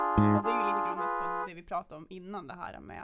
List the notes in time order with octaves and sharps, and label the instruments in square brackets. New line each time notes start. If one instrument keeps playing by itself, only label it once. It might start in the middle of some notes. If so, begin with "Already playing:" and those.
Already playing: [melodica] D4 F4 G#4
[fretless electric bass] G#2
[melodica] D4 F4 G#4
F4 G#4 B4